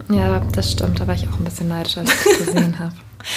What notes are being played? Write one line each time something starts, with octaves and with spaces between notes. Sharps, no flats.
E1 E2 G#2